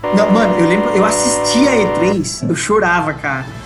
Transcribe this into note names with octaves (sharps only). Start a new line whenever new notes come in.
D4 F#4 B4 D5 A#5 C6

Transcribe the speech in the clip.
Não, mano, eu lembro, eu assisti a E3, eu chorava, cara.